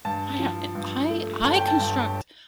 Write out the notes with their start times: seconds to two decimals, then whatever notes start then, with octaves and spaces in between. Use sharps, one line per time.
0.05 G2 A5
0.39 F3
0.75 G2
1.10 A3
1.44 G1 A5
1.56 G5
1.68 A5
1.79 G2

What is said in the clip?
I have, I, I construct,